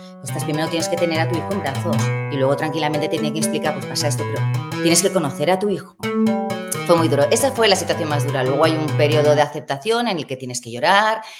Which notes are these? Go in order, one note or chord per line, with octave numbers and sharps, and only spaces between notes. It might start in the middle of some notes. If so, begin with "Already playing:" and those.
Already playing: F#3
C3
D#3
E3
F#3
G3
F#3
B2
G2
G2
G2
A2
C3
B2
G3
A3
G3
F#3
E3
B2
A2
B2
D#3
E3
F#3
A3
G3
F#3
D#3
B2
A2
G2
F#2
G2
A2
B2
C3
D#3
C3
B2
C3
C3